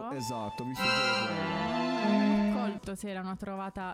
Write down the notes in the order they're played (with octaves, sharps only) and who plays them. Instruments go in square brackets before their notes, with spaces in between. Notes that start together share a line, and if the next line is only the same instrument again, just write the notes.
[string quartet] A5
[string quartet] C5 G5 [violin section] B5 E6 F6
[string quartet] E3 [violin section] F4 E5 A5
[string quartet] G#3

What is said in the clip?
Oh, esatto, ho visto solo quella. Non, non ho colto se era una trovata.